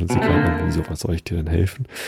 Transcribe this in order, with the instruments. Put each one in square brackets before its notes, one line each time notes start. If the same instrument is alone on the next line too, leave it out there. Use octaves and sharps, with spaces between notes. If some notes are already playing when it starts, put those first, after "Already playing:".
[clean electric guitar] B2
C3
A3
D3
A#3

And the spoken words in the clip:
Und sie kam an, wieso, was soll ich dir denn helfen?